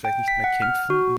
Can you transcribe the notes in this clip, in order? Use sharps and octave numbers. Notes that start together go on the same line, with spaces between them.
G5
B6
F#5
F6
F#4